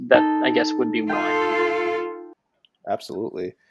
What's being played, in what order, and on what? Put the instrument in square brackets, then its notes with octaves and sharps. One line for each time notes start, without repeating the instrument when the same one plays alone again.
[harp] D#4 A4
[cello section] F4 A4 [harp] G5 D#6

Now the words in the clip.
that I guess would be why. Absolutely,